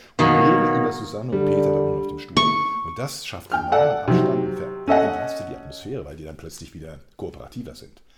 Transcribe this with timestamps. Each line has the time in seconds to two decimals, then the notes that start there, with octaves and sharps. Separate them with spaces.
0.19 B2 D#3 F#3 A#3
1.33 D3 G3
2.37 C#6
3.52 G5 F6
3.72 A4 D5 F#5
4.08 C3 D#3 F#3
4.88 C#4 A4 D#5 F#5